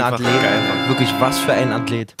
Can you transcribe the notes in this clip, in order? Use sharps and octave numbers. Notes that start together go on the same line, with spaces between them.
C3 E3 F3 C#4 D4 E4 G#4 F5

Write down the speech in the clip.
Athlet. geil, einfach. Wirklich, was für ein Athlet.